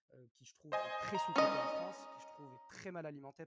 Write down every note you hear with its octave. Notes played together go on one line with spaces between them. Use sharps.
C5 D#5 G#5
A#5
C#4 D#5